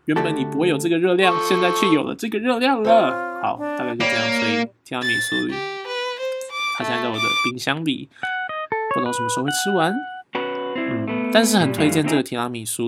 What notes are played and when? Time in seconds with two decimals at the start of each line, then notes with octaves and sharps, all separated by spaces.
0.16 D3 A3 F#4 G4 A4
1.24 F3 A4 C#6
2.84 C4 F4 C#5 G5
3.57 D4
4.00 G3 A#3 C#5
5.02 A6
5.50 G4
5.87 B4
6.20 C5
6.52 D6
6.82 A3
7.16 D6
8.23 F#5
8.49 D#5
8.72 A4
8.91 C#5
9.06 B4
9.48 F#5
10.35 C#4 F#4 B4
10.75 C4 E4
11.08 A3 B3
11.60 A#2 G3
11.78 F#2 E3 G3 A3 F4
12.04 A3 A#3 C4 D#4 E4 G#4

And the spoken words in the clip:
原本你不会有这个热量，现在却有了这个热量了。好，大概就这样。所以提拉米苏它现在在我的冰箱里，不知道什么时候会吃完。嗯，但是很推荐这个提拉米苏。